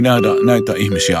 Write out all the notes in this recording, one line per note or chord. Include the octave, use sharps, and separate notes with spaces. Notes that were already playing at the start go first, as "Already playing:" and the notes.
G4
G4
B4